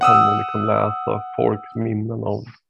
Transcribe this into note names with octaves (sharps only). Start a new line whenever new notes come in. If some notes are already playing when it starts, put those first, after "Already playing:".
F#5 D#6 E6